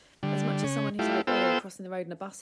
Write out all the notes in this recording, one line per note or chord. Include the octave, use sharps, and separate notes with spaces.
D3 G3
C#3 C#4
A3 E4 F4 G4
B3 F4 A4 C5 G5 E6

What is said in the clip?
as much as someone who's like, oh, they were crossing the road and a bus